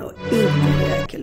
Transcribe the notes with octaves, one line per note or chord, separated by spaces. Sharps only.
F#2 D3 B4
C#5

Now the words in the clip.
och inte en jäkel